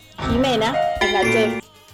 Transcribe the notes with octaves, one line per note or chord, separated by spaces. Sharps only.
G#1 C3
D#5 F5 F#5
F#4 G5 B6
A#2 A3 C7 D7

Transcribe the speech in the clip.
Jimena, es la chef,